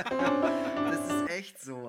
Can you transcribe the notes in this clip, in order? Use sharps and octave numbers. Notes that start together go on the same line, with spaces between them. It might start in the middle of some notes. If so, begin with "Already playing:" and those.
C4
C#4
D4
E4
D4
D4